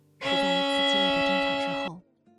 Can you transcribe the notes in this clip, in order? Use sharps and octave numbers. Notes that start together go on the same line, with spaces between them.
C#4 E5